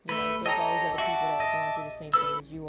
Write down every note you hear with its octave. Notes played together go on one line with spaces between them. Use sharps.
A3 B4
G4 A4 C#5 D#5 A#5
F#4 E5 F#5 A5 D6
D#5
A4 B4 B5 E6